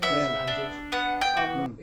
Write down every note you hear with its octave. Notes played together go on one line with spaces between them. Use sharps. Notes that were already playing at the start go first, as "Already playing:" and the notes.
B3 E5
D4
B3 F#5
G5
F#4